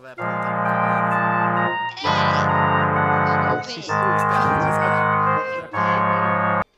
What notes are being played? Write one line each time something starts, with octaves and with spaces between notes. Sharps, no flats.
A#2 F3 G#3 F5
G5
A5
A#5
G2 D3 F3 G#3 B5
A#5
F#5
G#2 D#3 G#3 A5
G5
F#5
C5
G#2 F3 G#3 C#5